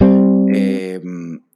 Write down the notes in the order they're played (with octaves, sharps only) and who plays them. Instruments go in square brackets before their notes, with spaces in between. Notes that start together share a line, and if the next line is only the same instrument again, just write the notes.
[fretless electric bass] G3 C4